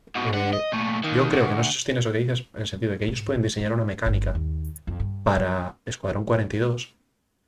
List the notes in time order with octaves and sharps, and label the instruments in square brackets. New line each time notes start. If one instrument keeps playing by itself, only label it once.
[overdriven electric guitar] G#2 B2
D4 F#5
D#5
A#2 A3
D#2 D#3
D2
[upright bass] G#2
E3
A2
G1
D#2
F2
G2
F3